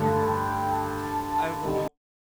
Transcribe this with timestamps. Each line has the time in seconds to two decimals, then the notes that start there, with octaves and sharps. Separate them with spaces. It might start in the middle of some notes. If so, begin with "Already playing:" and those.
Already playing: G2 D3 A3 A5
0.27 G5
0.72 A5
1.63 C3 D#3 G3